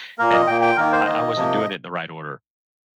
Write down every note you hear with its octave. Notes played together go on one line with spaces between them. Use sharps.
A#2 A#3 A#4
D#5
A#2 A#3 G5
G5
D#3 A#3 A#4
C5
D#3 A#3 D#5
C3 F3 A#3